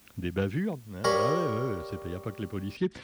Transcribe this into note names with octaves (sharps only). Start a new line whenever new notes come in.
G3 A#4 C#5 F5 B5